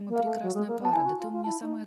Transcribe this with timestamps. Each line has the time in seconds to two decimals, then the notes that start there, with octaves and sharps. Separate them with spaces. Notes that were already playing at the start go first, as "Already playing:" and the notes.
0.08 A#3
0.16 F5
0.24 A3
0.42 F#3
0.54 G#3
0.67 A#3
0.80 B3
0.85 A5
0.93 E4 G#5
1.05 F#4
1.18 F4
1.32 F4
1.44 E4 A5
1.61 D#4